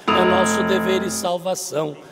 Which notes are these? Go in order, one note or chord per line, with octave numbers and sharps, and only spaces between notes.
F1 D#6 F7